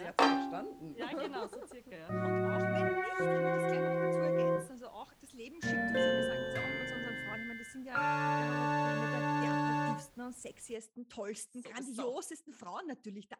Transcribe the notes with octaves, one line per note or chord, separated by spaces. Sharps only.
C#4 F4 G4
A2 F#3 F#4 D#5 F#5
E3 C5
F1 G3 A#3 A6
F#4 A4 C5 G6 F#7
C3 D#3 G#6 C7
D3 D4 C#5 A5 F6